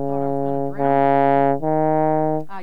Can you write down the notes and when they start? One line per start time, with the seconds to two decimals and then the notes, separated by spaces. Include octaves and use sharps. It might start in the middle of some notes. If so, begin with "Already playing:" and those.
Already playing: C#3
0.78 C#3
1.62 D#3